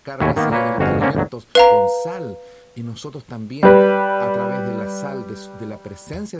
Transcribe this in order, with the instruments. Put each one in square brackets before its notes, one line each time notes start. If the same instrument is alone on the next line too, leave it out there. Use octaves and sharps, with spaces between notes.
[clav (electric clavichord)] D#2 A2 E4 F#4 C#5 G#5
D#3 A#3 B3
A#2 A#3 B4 C#5
G1 F2 F#4 F5 G#5
D3 A#3 C4 C#4
G1 D2 F#3
[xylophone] B4 F5 A#5
[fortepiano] G3 B4